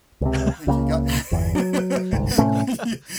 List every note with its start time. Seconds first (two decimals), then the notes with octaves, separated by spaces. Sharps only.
0.21 C#2 C3
0.67 C#2 C#3 F#3 A#3
1.31 G1 E2
1.55 F#3
2.13 G1 C2 G#2
2.38 A2 C3 A3 C#4